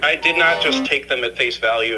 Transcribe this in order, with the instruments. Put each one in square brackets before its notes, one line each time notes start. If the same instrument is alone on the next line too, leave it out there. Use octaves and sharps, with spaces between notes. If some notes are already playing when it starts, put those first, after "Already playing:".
[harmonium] E3 A#5
[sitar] B2 G3 A3
[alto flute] C4